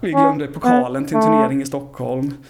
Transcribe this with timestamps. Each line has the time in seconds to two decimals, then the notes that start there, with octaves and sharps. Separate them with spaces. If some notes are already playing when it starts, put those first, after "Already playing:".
0.14 C#4
0.64 B3
1.14 A3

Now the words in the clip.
Vi glömde pokalen till en turnering i Stockholm.